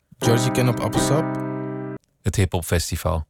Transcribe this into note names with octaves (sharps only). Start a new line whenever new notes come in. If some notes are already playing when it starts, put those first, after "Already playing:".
C3 G3 D#4 G4
C3 G3 D#4 G4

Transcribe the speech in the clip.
Georgie kennen op Appelsap. Het hip-hop festival.